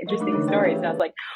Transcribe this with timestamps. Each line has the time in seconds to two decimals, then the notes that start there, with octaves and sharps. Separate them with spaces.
0.06 F3 G3 A3 A#4 C#6
0.20 G#3 A3 D4 D#4 A#4 D6
0.32 D3 E3 A#4 C#5
0.48 C#4 G4 A#4 C#5 D5 G5
0.63 G4 G#4 B4 C#5 E5 F5
0.85 B3 B4